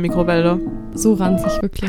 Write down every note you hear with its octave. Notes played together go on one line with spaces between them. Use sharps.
A2 D#5
E3
A2
E3
A2 E5
D#5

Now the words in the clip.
Mikrowelle. So ranzig, wirklich.